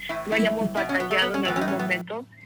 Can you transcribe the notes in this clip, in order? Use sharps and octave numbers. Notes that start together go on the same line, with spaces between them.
A2 E3 E4
E4
B2 E4
C#4
B3
A3
B3
C#4
A2 E3 B3
C#4
D#4
C#4
B3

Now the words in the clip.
no hayamos batallado en algún momento